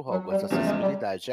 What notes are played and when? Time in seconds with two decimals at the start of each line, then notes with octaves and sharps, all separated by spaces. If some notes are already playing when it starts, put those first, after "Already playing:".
0.10 F#3
0.30 G3
0.50 E2 C#3 F3 A3
0.66 G#3
0.82 G3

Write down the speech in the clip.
Hogwarts? Acessibilidade